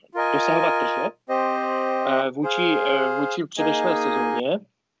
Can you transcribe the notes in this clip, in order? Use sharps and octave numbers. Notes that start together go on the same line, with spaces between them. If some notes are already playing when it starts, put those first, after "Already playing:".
F4 A#4 D#5 G#5
C4 G4 C5 D#5
G#4 C5 F5
A#3 D#4 G#4 D#5 G#5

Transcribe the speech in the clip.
dosahovat tržeb eh, vůči, eh, vůči předešlé sezóně.